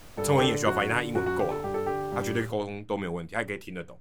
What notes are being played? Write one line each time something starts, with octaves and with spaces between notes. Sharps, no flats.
G2 A4
A#4
G4
D3 A4
F#2 F#4
D3
F#2 F#4
F#4
D3 G4
A4
G2 G4
A4
D3 G4
G2